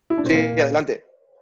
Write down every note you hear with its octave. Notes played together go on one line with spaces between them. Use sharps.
E4
D4
C4
A#2 A#3
A#2